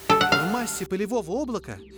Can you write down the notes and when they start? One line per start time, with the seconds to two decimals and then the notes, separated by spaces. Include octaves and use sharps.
0.10 A4
0.21 F#5
0.32 F5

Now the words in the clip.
В массе пылевого облака